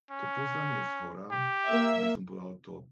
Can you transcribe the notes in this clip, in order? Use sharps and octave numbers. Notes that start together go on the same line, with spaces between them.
C#4
G4
A#3 E5